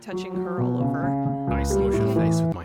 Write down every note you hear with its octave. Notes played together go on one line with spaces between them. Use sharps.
F#3
F#3
B2
C#3
C#3
C#3
C#2
G3
A2
E3